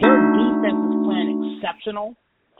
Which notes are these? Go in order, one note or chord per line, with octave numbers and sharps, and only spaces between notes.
A3 D4 D#4 F#4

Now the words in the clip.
Their defense is playing exceptional